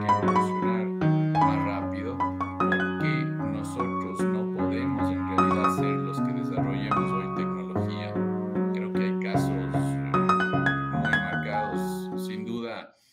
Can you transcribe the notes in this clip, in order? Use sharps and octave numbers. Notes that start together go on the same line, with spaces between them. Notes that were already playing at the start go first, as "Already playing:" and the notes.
Already playing: G#2
B5
F#3
C#6
B5
F#3
D#3
G#5
F#2 B5
F#2
F#2 B5
C#6
F#3 D#6
G#6
F#6
D#3
F#2
F#3 C#6
F#3
F#2
F#2
F#3 D#6
C#6
D#6
C#3
B2
C#2
D#6
F#3 C#6
F#3
G#2
F#3
F#3
F#3
C#2
C#2
F#3 D#6
D#6
F#6
C#2
G#6
D#2
F#6
G#6
D#2 F#6
G#5
F#3
F#3